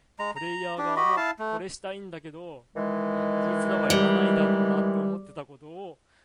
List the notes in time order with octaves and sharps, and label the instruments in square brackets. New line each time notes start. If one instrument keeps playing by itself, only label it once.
[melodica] G#3 A#5
A#5
D4 G4
F#4 G4 D#5 B5
E4 F5 A5
A3
[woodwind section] D#3 E3 G#3
[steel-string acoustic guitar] G3